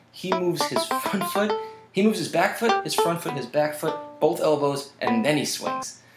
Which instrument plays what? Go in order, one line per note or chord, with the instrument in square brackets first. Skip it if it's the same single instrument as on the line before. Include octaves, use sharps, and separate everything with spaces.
[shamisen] E4
D4
E4
C4
E4
F4
G4
A4
G4
A4
B3
D4
B3
C4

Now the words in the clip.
He moves his front foot, he moves his back foot, his front foot, his back foot, both elbows, and then he swings.